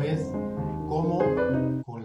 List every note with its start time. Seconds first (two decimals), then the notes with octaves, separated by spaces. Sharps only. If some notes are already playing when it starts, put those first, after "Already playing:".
Already playing: G1 C5
0.12 F2
0.34 G#3
0.57 D#2
0.80 D#3
1.03 D#3
1.20 G#4 C5
1.26 F2
1.37 B4 D5
1.49 C3 D#4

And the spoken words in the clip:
es cómo con